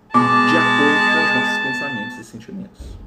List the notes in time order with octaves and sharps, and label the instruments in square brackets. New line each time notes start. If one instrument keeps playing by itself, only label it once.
[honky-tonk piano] B2 [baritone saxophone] G#3 [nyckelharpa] A5 [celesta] D6